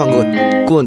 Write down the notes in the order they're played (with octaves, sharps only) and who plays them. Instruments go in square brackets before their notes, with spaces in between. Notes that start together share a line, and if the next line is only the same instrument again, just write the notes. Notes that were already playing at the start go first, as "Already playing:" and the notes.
Already playing: [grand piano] D#4
[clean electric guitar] A2
G#3 C4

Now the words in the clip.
한 거. 그분,